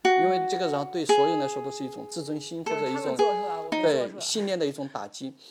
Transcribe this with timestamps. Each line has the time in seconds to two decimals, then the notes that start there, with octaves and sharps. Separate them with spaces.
0.05 F#4
1.09 G#4
2.66 A4
3.19 G#4
3.72 D#4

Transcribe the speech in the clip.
因为这个然后对所有人来说都是一种自尊心或者一种对信念的一种打击。